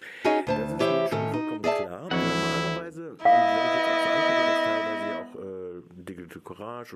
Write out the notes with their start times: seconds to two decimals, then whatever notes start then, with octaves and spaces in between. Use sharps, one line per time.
0.24 C#4 D#4 F#4 G#4 C#5 D#5
0.47 D2 C5 A5
0.80 E3 E4 G4 C5 C#5
1.11 A2 D#3 C#4 A4
1.34 D#4
1.64 G#4 D5 E5 A5
2.11 D2 E3 F3 C4 E4 C#5 F#5
3.25 B3 E4 D#5 F5